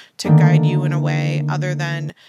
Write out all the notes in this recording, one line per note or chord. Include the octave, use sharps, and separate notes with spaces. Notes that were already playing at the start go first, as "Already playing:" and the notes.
D3 D#3 A3 A#3 D4